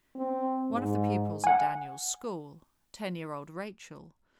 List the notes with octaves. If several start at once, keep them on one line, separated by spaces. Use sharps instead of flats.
C4
G#2
F#5 G#5